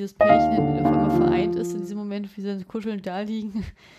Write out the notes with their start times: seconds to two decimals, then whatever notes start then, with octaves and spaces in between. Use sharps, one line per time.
0.21 D#5
0.29 D#2 F5
0.57 D3
0.85 D#2
1.13 F3